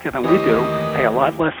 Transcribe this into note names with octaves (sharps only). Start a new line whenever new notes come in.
D#2 E3 A3 G4 A#4 C#5 D#5 D#6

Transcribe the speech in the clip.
care than we do, pay a lot less